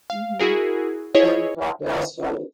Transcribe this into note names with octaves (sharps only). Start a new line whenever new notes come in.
F5
E4 F#4 G#4 A#4
E4 G#4 C#5 D#5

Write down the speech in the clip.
Mm-hmm. And the crocodile's funny.